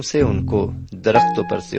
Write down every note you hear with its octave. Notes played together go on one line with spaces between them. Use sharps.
F1 A2 C3
F3 G#5